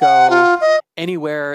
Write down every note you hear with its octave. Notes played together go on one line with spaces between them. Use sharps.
F#5
F4
D#5